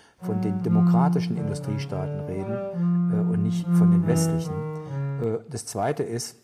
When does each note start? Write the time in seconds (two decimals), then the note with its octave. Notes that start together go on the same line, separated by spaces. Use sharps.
0.21 F#3
0.64 F3
1.35 D3
1.63 C#3
1.91 D3
2.35 G3
2.77 F3
3.62 F3
4.04 E3
4.47 D#3
4.90 C#3